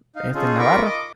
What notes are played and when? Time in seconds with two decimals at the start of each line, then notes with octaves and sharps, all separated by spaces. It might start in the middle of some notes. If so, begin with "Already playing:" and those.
0.16 D#4 F5
0.35 C#4 D#4 F4 G#4 A4
0.59 F4 A#4 A#5 B5 C#6 D6
0.84 D#5 D6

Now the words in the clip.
este, en la barra.